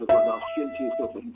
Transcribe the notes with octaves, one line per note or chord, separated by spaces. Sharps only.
E5